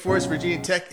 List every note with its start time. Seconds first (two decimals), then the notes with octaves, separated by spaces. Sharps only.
0.07 C#2 B2 F#3 C#4 F4